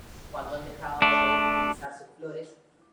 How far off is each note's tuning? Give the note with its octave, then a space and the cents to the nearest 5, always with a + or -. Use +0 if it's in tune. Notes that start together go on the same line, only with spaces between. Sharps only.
A3 -15 D4 +0